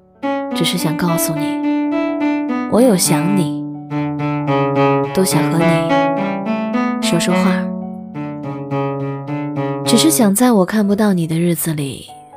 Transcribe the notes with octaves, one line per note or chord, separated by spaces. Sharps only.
C#4
B3
D4
E4
D4
D4
E4
D4
B3
G3
D3
D3
D3
C#3
C#3
C#3
D3
E3
C#4
G3
A3
B3
A3
F#3
D3
C#3
C#3
C#3
D3
C#3
C#3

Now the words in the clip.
只是想告诉你，我有想你，多想和你说说话。只是想在我看不到你的日子里，